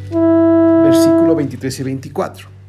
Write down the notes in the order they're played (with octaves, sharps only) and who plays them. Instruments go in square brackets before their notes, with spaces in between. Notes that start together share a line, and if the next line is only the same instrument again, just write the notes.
[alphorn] E4